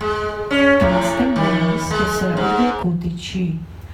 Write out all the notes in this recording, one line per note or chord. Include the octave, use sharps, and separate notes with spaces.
G#3
C#4
A2
D#3
G#3
G#2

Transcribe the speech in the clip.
Ta na stejném místě se od věku tyčí,